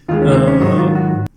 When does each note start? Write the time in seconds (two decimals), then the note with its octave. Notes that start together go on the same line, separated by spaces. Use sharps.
0.08 D#2 D#3 G#3 F4
0.22 C#4
0.35 C4
0.48 C#4
0.60 G#2 D#3 F#3 D#4
0.78 F4
0.95 F#4